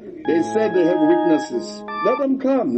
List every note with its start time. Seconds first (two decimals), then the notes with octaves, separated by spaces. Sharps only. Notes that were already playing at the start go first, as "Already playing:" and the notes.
0.25 A2 G#5
0.73 D#4
1.51 G#3
1.88 A5 D6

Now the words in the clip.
They said they have witnesses. Let them come.